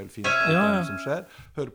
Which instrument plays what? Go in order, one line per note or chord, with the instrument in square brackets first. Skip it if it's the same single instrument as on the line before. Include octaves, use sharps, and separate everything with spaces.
[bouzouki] C#4 E5